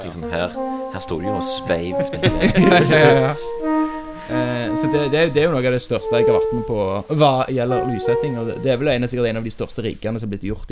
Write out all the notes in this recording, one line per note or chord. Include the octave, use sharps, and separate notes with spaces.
A#3
C4
C4
C#4
D#4
F4
A#4
D#4
D#4
D#4
A4
F#4
A#4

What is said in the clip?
Ting, Sånn, her, her sto det jo og sveiv. jeg. Eh, så det, det, det er jo noe av det største jeg har vært med på hva gjelder lyssetting. Og det, er vel en, sikkert en av de største riggene som har blitt gjort